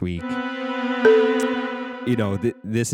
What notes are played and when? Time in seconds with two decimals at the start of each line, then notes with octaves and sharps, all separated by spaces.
0.21 B3 C4 B4
1.05 A4